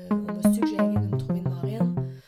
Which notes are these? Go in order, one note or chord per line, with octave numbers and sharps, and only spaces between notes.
G#3
G#3
G#3
D#4
G#3
G#2
C3
F3
C3
C3
F3
C3